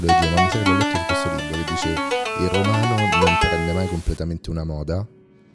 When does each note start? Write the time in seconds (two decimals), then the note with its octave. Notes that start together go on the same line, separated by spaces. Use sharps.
0.09 F#4
0.22 E4
0.37 F#4
0.52 D4
0.66 C#4
0.81 D4
0.95 E4
1.09 C#4
1.38 D4
1.53 D4
1.68 F#4
1.82 D4
1.97 C#4
2.11 B3
2.25 A3
2.54 B3
2.64 C#4
2.74 D4
2.83 F#4
2.98 G#4
3.12 A3 A4
3.21 B4
3.27 A3 A4
3.41 G#4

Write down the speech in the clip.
lo leggevo, ma mi sa che l'ho letto su questo libro che dice il romano non prende mai completamente una moda.